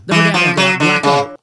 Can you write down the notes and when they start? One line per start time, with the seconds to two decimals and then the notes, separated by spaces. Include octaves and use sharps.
0.11 E3
0.34 F3
0.57 F#3
0.80 D3
1.03 C#3